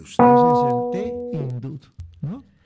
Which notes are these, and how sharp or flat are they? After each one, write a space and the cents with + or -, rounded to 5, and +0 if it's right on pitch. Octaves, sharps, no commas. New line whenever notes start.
B3 -25